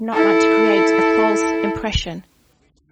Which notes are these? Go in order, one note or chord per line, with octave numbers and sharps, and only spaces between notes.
E4 A4